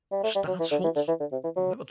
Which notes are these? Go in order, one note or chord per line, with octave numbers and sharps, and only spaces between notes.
G3
A3
G3
F#3
E3
D3
E3
D3
E3
D3
C3
E3
F#3